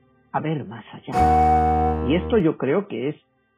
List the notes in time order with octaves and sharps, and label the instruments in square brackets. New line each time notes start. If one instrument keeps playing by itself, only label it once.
[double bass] D#2 [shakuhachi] F#5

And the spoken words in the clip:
a ver más allá. Y esto yo creo que es